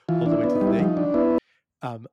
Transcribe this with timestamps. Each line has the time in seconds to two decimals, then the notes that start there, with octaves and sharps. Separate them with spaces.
0.09 E3 F4
0.26 D4
0.32 E4
0.44 B3
0.55 D#4
0.61 G3
0.67 E4
0.79 F3 D#4
0.97 D4
1.14 B3 E4